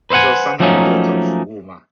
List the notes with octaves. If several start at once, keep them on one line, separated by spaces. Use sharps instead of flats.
B4 C5 E5 F#5 G#5
F3 F#3 A3 A#3 C#4 D#4